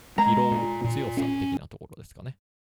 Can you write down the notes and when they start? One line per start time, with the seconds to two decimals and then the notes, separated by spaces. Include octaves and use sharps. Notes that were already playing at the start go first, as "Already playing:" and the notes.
0.18 G#3 A#5
0.51 A#2
0.84 A#2
1.17 C#4